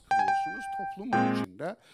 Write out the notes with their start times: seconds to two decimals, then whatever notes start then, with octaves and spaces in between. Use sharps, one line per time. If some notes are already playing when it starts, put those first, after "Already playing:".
0.11 G5
0.19 G#5
0.28 G5
1.13 A#2 G#3 C4 G5